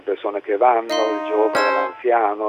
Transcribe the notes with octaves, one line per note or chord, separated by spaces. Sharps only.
D#4 D#5 F5 C6
C#4 C5 A5 E6 G#6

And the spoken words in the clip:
persone che vanno, il giovane, l'anziano,